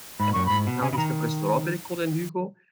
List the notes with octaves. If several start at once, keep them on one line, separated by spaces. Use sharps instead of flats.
G#2 B5
F#2 C#6
G#2 B5
B2
C#3 G#5
C#3 B5
D#3 A#5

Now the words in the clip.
um, gaan we misschien op restaurant bij Colin en Hugo.